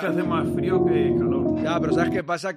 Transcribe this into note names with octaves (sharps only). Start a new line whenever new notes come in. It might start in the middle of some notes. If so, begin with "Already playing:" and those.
F3 D#4
F#1
E2
C#3
F#4
F3 D#4 F4
F#1
E2 E4
C#3
F#1 D#4
F#1
E4
E2
E4 F#4
B2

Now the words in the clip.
que hace más frío que calor, ¿no? Ya, pero ¿sabes qué pasa?